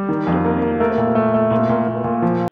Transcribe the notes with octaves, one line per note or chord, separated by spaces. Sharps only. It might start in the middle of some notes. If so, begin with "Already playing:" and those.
Already playing: G3
D#3
F2
A#3
A#3
A3 A#4
A#2
A3
A3
A#2
A#2
A#2
A#2
F3